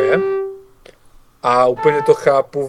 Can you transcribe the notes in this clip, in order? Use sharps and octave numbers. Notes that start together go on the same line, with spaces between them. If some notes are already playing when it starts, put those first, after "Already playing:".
Already playing: G4
A4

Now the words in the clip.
je. A úplně to chápu